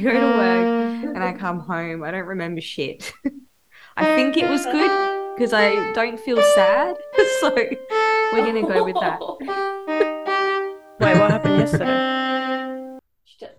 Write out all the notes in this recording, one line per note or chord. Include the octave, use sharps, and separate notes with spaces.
A#3
D#4
F4
G4
A4
D5
C5
A4
G4
D#4
G4
D#4
D4
C4